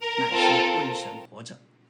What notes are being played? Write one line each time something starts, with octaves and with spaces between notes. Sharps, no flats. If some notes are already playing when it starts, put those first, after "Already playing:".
Already playing: A#4
C4 F4 A4